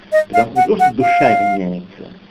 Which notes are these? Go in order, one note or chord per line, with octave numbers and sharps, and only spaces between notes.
D#5
F5
F#5
F#5
F5